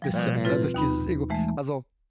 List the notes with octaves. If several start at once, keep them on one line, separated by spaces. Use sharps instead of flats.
F3 G3
B2
C4 F4 B4 A6
D#2 D#4 B5
E3 G#3 A3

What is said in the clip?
bisschen, Äh. ne, durch dieses Ego. Also